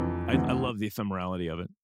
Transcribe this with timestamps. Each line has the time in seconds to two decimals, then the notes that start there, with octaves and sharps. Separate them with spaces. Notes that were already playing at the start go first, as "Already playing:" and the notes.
Already playing: F2 C3 E3
0.33 D2 C3 E3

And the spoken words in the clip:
I, I love the ephemerality of it.